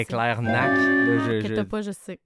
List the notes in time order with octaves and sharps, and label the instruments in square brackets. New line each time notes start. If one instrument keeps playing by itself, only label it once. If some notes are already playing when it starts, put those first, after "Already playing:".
[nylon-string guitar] A2 C#5 F5 [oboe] G5
[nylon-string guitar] C#4 F#4 [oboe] D5
[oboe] D#4